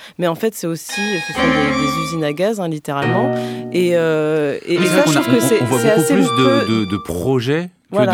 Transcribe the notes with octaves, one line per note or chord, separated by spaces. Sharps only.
G#5 A#6
D2 C4 C#4 D5 G5
C#6 D6
B2 A#3 D4 D#5
D#4 F4
E4 F4
A#4 G5
D6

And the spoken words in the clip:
Mais en fait, c'est aussi, ce sont des, des, usines à gaz, hein, littéralement. Et, euh, et, oui, et ça, je trouve a, que c'est on, on voit beaucoup plus de, de, de projets voilà.